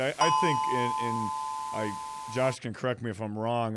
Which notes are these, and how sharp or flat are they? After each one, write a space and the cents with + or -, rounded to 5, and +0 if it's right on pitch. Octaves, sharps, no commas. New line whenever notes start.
A5 -10 C6 -45